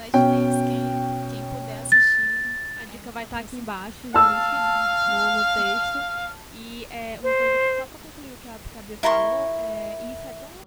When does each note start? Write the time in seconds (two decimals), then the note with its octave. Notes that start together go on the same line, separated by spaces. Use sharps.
0.14 B2 C#4 G5
1.92 A6
4.14 F5 A5 E6
7.23 C5
9.03 E4 A#4 C6 C#6